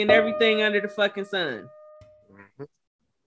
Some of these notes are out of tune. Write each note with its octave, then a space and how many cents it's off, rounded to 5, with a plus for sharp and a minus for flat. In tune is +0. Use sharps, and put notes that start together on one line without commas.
D#5 -35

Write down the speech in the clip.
and everything under the fucking sun. Mm-hmm.